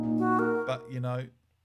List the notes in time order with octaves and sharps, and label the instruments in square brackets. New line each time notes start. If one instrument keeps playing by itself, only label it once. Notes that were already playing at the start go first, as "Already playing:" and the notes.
Already playing: [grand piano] A#2 A#3 D#4
[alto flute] F#4
A#4